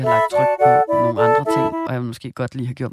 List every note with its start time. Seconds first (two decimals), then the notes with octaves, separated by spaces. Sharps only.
0.02 A4 E5 B5
0.31 F#4 D5 A5
0.58 F#4 A4 D5 F#5
0.87 E4 D5 B5
1.15 A4 D5 A5
1.44 E4 A4 E5 A5
1.71 E4